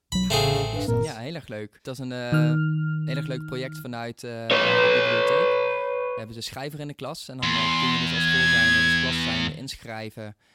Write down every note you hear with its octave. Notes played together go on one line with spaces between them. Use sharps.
B1 F#3 B5
A1 C#3 A3 C4 G#4
G2
G1 A#2 C4 A#4
D#3 F6
B4 C#5
E2 C6
G#6